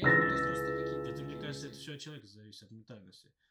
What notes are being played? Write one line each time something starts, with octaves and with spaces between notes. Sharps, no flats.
C#2 C#3 E3 E6 A6 A#6